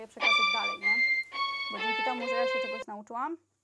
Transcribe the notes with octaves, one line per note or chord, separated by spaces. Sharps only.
D6
C7
C#6
A4
C5